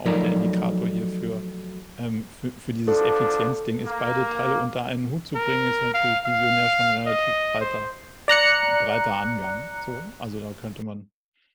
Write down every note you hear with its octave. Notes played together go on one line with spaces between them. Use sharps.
F3 F#3 A3 D#4 A#4 D5
E2 F3 D4 A4
A#3
A#4
F5
F5
D#5
C5
D5 A#5 F#6 C#7